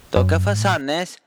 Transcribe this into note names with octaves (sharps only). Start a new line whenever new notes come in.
F#2
G#2
A2